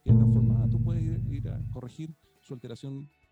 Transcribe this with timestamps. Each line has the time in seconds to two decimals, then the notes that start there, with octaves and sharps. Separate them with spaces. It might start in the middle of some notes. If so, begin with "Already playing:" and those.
0.08 G1 A#2 A3